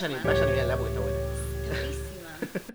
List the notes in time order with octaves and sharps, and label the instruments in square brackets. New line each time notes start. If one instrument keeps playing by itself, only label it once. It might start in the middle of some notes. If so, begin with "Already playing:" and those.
[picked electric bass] C#2 A2 E3 [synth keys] G4 C#5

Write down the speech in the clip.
Vayan y, vayan y veanla porque está buena. Está buenísima.